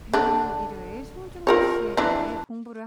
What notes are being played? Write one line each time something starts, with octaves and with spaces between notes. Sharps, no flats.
D3 D4
F4 A#4 C#5
E3 D4